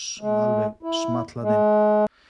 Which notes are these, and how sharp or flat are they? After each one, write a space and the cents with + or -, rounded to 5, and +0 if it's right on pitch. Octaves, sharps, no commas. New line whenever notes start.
G#3 +35
E4 +5
G#3 +30